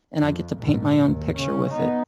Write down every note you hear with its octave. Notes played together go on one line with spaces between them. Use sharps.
F2
A#1 G#2
D#2
C#3 C#4
B3 D#4